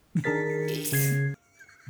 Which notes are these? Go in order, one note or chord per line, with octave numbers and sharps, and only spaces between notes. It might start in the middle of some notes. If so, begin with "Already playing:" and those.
D#3 D4 G#4 A#4 A6 B6
C#3 G#6 C7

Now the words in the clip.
so